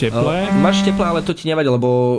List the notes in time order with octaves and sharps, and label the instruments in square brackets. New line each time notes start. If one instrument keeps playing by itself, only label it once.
[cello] G3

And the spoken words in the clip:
teplé. Uh, máš teplé, ale to ti nevadí, lebo